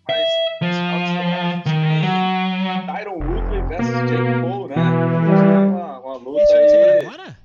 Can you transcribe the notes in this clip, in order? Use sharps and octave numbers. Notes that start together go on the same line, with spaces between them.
E5
F3
D#3
F#3
F1
B2 A#3
B2 E3
G3
D5